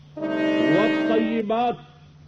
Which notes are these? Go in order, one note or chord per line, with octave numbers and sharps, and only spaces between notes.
C3 G3 A3 D4 D#4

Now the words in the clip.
و طیبات